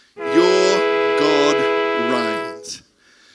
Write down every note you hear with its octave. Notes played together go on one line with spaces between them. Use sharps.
E4 G#4 B4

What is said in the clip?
your God reigns.